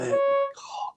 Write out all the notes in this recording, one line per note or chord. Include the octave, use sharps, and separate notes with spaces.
C#5